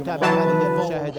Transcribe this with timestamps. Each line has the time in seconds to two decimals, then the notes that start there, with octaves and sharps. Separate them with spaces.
0.21 E3 F#3 B4 A5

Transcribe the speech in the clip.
نتابع هذه المشاهد